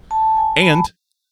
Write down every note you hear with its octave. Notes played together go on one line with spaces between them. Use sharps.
A5
G#5
B5